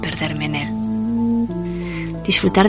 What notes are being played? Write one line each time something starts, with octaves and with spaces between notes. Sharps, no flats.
A3
A3
A#3
F3
E3